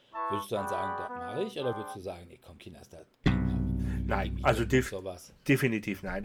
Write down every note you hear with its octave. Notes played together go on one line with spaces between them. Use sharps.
E4 B4 E5 A5 C#6
F#4 G#4 B4 D5 G5 B5
B3
D4 G#4 C5 G5
B1 G2 C3